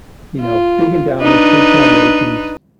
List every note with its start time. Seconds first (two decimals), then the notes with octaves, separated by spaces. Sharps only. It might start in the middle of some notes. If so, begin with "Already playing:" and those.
0.41 F4
1.21 D4 D#4 B4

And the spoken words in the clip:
you know, big endowments, big foundations,